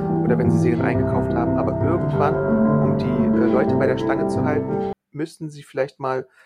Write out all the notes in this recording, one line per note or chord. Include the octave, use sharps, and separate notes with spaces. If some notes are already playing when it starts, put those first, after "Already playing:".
Already playing: E2 G3
E3
E2
E2
E3
C3
C2
C2
E3
C3
C2
C2
D3
G2
G1
A3
D3
G2
G1
A3
E4
G3
C3
A4
E4
G3
C3
A4
G3